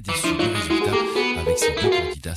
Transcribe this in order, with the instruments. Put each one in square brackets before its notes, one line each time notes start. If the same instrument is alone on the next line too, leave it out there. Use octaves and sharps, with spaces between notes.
[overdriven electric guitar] E3
[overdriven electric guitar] F3 [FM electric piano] D4 E4
[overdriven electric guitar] F#3 [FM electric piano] D#4 F4
[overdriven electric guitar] G#3
[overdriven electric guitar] G#3 [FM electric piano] E4 F#4
[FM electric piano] F#4 G#4
[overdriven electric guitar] A#3 [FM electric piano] G4 A4
[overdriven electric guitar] B3 [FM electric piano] F#4 G#4
[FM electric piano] A4 B4
[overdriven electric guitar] D#4 [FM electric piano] G#4 A#4
[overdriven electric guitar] E4
[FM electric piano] F#4 G#4
[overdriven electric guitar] F4